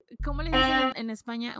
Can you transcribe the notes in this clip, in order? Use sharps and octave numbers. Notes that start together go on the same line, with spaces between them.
F1
C4